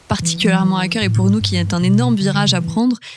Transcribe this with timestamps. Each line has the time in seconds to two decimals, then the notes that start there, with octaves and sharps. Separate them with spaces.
0.22 E3
0.42 F3
0.62 E3
1.02 A2
1.41 G2
1.81 B2
2.21 D3
2.34 D3
2.47 C3
2.61 E3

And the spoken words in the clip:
particulièrement à cœur et pour nous qui est un énorme virage à prendre,